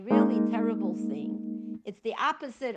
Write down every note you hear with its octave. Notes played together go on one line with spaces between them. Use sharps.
G#3 A#3 D#4